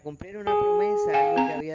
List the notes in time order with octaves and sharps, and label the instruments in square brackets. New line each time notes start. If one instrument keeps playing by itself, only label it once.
[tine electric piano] G#4
[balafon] F5 G5 G#5
C4 A#5